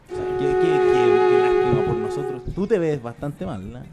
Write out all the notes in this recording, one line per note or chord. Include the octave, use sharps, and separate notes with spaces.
F#4 G#4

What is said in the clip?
Qué, qué- qué- qué lástima por nosotros. Tú te ves bastante mal, ¿no?